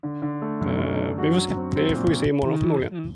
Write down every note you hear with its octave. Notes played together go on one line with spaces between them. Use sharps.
D3
D3
A3
F#2
F#2
D4
F#4
F#3
C4
C4
A#2